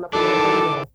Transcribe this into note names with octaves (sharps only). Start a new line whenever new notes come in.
D#3 E3 D4 A4 D6